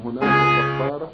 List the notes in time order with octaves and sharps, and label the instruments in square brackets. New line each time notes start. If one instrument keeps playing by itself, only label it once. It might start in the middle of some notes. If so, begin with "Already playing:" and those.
[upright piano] C#2 C#3 G#3 [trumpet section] G#4